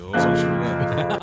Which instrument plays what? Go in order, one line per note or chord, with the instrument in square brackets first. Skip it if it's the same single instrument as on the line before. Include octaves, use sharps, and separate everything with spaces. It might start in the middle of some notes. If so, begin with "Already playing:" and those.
[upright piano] F2 C#3 F3 A#3 F#6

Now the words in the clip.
ao Jorge Fernando